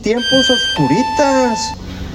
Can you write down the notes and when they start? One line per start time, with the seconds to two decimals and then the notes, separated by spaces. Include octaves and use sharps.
0.21 G6
0.81 A5